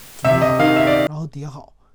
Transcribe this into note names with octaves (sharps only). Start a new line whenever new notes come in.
C3 E5
D#5
D#3 F5
E5
D5